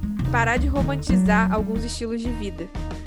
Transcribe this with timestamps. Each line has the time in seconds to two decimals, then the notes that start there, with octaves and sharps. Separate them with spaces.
0.03 G#3
0.19 C3
0.57 C#2
0.78 D#2 D3
1.09 F#3 D#4
1.58 G3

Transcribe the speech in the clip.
parar de romantizar alguns estilos de vida.